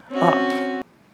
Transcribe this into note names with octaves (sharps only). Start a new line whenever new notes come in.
C4 C#4 F#4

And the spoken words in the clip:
up.